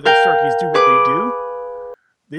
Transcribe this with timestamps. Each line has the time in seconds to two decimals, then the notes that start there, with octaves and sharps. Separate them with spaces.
0.05 A#4 F5 G5
0.74 G#4 B4 D6